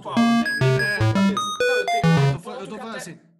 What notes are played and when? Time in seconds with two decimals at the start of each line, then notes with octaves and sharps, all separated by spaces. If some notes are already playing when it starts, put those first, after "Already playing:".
0.17 A#3
0.46 G#6
0.61 C3
0.79 G#6
1.00 A2
1.15 G3
1.37 D#6
1.60 B4
1.88 F5
2.04 E3
2.17 C#3